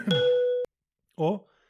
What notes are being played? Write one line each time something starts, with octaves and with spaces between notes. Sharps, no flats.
B4